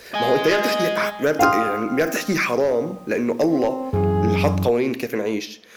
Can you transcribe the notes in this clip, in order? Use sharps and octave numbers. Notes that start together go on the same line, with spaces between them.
D#5 G#5
F5 G5 C6 D#6 F6
C4
F#2 E3 G#4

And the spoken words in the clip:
ما هو أنت يا بتحكي. يعني يا بتحكي حرام لأنه الله اللي حط قوانين كيف نعيش